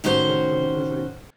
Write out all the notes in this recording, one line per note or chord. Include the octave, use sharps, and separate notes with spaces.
A2 D#3 C#4 F#4 C5